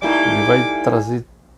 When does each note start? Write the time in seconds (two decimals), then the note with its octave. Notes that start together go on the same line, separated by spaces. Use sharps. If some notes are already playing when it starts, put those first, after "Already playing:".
0.02 G3 A3 A#3 D#4 E4 D5 G#5 D6